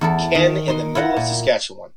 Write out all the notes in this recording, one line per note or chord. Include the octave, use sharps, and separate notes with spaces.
E2 E4 A4
D#3
D#4 C6
E4 F4 F#5 A#5
A#2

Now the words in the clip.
Ken in the middle of Saskatchewan.